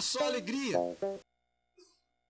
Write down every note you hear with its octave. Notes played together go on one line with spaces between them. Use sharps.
D4
F2
G3